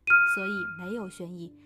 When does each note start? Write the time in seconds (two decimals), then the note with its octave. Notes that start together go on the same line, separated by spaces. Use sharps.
0.07 F6 D#7